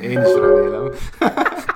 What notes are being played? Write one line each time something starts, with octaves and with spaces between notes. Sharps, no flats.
C#5
F#4
G#4
C#5